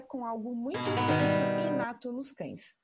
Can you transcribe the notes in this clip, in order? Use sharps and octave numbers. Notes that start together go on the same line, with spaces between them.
B2
G#2
B3
D#3
G3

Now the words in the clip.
com algo muito intenso e inato nos cães